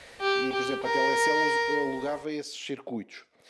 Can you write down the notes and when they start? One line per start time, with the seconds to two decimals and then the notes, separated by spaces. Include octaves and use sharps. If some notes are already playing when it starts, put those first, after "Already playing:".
0.21 G4
0.52 G4
0.83 A#4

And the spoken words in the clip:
E, por exemplo, a Telecel alugava esses circuitos